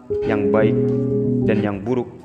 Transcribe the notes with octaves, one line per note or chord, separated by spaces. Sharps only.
G#4
C#4
G#3
B2
G#4
C#4
G#3
B2
G3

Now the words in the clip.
yang baik dan yang buruk